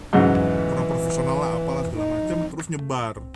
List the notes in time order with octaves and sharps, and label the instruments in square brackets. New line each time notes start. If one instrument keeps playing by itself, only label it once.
[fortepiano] G#2 C#3 F#3 [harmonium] E3
[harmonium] D#4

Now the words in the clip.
kurang profesional lah apalah segala macam terus nyebar.